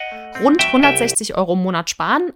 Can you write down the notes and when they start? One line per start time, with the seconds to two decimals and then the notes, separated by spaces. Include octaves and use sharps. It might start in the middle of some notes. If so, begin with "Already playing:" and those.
Already playing: D#5 F#5
0.12 A3
0.35 C4
0.59 F#3 E5 G5
0.83 C2 E5 G5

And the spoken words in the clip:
Rund 160 Euro im Monat sparen.